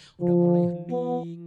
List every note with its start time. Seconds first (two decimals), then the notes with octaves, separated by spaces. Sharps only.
0.20 F3
0.89 B3